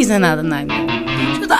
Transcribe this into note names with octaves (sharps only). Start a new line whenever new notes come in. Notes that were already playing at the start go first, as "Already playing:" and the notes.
Already playing: B3
B3
D4
A2 E4
A#2
E4
C3
C3 D#4
C#3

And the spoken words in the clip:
изненада най-много? Защото